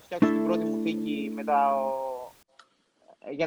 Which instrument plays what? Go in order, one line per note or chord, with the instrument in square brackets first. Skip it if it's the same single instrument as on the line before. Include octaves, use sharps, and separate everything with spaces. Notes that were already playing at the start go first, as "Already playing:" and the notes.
[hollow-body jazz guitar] A3 D4 E4 A4 E5